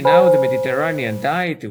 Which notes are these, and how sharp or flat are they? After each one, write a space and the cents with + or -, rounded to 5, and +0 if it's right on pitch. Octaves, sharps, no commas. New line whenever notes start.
C5 +0 G#5 +0 B5 -30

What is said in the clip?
now the Mediterranean diet,